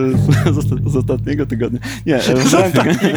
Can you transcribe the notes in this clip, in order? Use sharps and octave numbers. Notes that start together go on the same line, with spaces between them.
A1 G#2 D3 G3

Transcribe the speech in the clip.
z, osta- z ostatniego tygodnia. Nie, e, wybrałem taką,